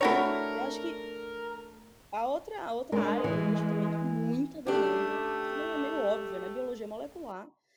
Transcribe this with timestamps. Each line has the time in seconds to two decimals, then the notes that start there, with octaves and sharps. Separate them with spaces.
0.01 A3 D4 E4 F#4 A#4 C#5
2.92 G#3 D4 A#4
3.24 E3
4.67 A3 C#4 D4 G4